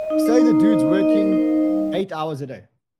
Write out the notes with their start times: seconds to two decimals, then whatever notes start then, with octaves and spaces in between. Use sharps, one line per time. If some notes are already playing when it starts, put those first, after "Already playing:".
Already playing: D#5
0.10 D#4
0.26 C5
0.41 A#3
0.72 D#4 D#5
0.94 D#5
1.02 D#4
1.10 A#4
1.17 C5
1.32 D#4
1.41 F5
1.64 G3 D#5